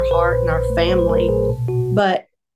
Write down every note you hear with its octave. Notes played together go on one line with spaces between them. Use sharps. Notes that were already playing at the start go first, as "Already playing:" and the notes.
Already playing: A#1 C5
A#2 B4
A#2
A#1
A3
F#3 C5
B4
A3 A#4
A#2 G#4
B2
B2 F#4